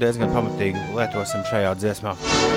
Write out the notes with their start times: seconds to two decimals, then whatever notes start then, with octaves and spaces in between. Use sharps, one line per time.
0.20 D#3 F#3 B3
0.74 G#5
0.82 G5
0.98 F#5
1.13 F5
1.29 E5
1.44 E5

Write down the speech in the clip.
diezgan pamatīgi lietosim šajā dziesmā.